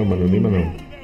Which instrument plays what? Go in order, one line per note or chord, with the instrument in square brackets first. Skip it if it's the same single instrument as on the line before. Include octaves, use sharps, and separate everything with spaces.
[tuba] F#3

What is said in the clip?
O Mano Lima, não,